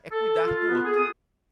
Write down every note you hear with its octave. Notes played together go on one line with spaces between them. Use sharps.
A4
F4
B3
G#4
D#6